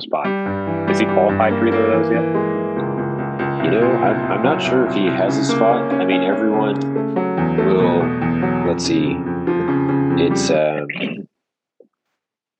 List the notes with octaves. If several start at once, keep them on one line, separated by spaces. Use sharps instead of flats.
G3
G2
E3
G3
G3
G2
A#3
A#3
E3
E3
G#3
E3
C#2
C#2
C#2
C#2
C2
A#2
C2
C2
F#3
C2
C2
C2
C#3
A#3
C#4
C#4
C#4
C#4
C#3
C#3
A3
F#3
E2
A3
B2
B2
E2
F#3
F2
C#3
F2
F2
F3
C#3
C#3
F2
G3